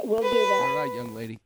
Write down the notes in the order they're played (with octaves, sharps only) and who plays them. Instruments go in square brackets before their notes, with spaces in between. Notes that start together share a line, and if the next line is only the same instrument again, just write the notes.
[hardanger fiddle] B4